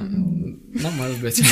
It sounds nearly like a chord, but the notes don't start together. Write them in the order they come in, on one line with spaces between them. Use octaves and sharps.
F#3 A#3 E3